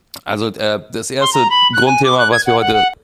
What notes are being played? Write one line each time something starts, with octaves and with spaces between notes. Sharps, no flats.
C6
A#5
B5
F#6
G#5
D6
F#6
G#6
F#5
F#5
F#5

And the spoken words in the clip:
Also äh, das erste Grundthema, was wir heute